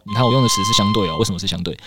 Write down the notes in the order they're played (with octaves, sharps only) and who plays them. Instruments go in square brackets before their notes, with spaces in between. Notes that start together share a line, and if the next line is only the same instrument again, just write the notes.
[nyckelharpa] C6